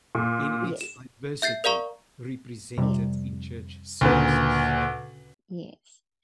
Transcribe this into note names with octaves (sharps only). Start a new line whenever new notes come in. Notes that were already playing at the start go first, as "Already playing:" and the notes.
A#2
E7
E5 G6 A6 C7
A#4 D5 F5 A#5 C#6
F2 C3 G3
D2 A#2 C#3 B4